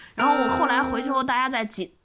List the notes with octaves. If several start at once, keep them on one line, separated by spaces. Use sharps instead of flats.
C4 A#4